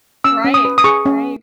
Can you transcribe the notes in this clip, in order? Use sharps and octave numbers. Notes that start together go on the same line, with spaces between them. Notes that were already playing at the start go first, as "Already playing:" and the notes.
C#4 E6
C#4
D#6
B4
D#6
G#4 C#6
C#4